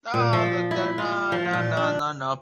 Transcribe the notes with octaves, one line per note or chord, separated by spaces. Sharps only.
A#2
F3
E4
F4
F3
A#2
D4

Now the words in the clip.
No, doctor, no, no, no, no, no.